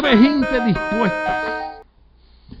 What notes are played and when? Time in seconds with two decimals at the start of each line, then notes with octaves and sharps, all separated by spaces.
0.03 F#4
0.09 E4 G4
0.25 D#5
0.41 D#4 C5
0.59 F#5
0.75 D#4 G4
0.93 D#5
1.09 C5
1.26 F#5
1.43 A4
1.60 G5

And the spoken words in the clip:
ve gente dispuesta